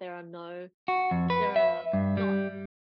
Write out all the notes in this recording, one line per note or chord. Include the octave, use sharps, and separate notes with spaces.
F#4
F2
B4
E5
G2
G3